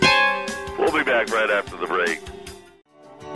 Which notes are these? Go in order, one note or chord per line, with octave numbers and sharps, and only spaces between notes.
C5 C#5 G#5 A5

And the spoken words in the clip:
We'll be back right after the break.